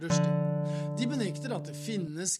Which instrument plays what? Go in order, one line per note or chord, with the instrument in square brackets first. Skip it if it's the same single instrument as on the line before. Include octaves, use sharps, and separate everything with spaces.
[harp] D3 [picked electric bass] F3